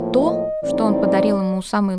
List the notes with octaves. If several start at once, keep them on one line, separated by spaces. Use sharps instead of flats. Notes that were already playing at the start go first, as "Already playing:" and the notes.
Already playing: A2 F3 A#3
D#5
A2 E3 G3 C4 D#4 D5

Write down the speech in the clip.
то, что он подарил ему самые